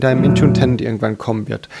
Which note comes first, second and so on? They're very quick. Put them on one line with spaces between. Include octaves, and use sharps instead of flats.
A3 E3 F#3 A#2 E2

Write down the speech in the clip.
deinem Intune Tenant irgendwann kommen wird.